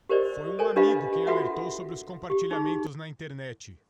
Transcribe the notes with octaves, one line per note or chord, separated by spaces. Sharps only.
G4 A#4 C5 D5 D#5
A4 A#4 C#5 G#5
D4 G4 B4 D#5 F5 B5
F4 F#4 A4 B4 E5 F#5
G4
D#4 G#4